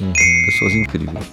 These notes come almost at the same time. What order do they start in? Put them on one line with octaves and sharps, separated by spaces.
D#7 C7 C#7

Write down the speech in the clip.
Uhum. Pessoas incríveis.